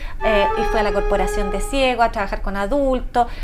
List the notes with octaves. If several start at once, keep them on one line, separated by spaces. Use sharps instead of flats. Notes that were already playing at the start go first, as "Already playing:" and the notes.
G4 A5
A4
G#4 G#5
G#5